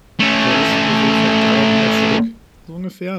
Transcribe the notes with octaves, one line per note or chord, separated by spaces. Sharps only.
A3 C#4